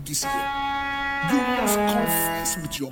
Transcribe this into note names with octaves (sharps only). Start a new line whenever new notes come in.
C#4
B3
G#3
E3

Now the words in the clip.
this year, you must confess with your